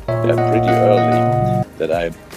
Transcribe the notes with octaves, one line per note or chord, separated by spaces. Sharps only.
A#2 C#5 E5
A#2
A#3 D#5 F#5
A#3
A#3 D#5 F#5
A#2
A#3 D#5 F#5
A#2 D#5 F#5
C#3
F#3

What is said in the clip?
yeah, pretty early that I